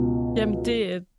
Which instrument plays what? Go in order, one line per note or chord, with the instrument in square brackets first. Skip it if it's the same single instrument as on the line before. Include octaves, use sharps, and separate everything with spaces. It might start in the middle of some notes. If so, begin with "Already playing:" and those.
Already playing: [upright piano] C#2 B2